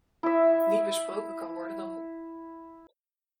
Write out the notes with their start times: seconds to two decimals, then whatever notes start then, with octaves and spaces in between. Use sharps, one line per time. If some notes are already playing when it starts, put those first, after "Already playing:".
0.23 E4 E5